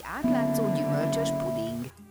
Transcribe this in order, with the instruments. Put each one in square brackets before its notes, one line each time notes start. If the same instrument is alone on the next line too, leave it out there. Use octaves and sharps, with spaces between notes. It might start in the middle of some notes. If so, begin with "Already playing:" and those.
[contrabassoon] F#1 [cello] D3 [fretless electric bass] B3 [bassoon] E4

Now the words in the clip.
átlátszó gyümölcsös puding.